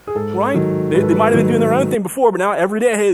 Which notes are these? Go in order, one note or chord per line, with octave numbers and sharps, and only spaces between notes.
G#4
G#2 A4
D#3 F#3
G#2 B4
A4
B4
D#3 F#3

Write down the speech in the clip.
right? They, they might have been doing their own thing before, but now every day, hey,